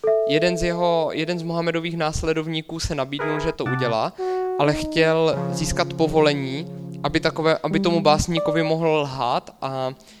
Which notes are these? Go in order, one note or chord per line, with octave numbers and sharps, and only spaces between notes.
A4 E5
E4 G#4 A#4 B4
C3 F#5 A5 D6 A6
F#4
D#4
C#3 F3
G3
D5